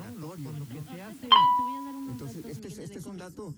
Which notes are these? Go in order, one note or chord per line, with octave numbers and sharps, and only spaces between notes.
B5 C6